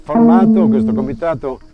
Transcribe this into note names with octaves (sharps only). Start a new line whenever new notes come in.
A#3
A3